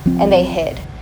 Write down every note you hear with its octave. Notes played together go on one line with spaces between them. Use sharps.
F3 C4